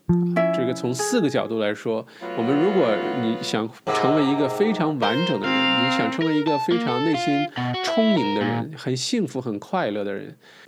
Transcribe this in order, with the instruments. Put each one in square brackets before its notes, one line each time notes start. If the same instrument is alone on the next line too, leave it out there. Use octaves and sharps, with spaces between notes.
[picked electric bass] F3
[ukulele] C#4 E4 E5
G#4
[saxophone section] F#3 A3 B3 F4
[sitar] G#2 C3 A#3
[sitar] A#4 [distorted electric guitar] C5
[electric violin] C4 [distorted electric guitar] F5
[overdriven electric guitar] A#4
A5
A#3
A4
F4
B2
F#4
E4
A#4
A#2